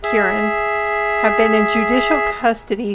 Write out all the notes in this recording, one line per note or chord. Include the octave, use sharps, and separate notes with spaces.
G#4 E5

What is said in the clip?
Kiran, have been in judicial custody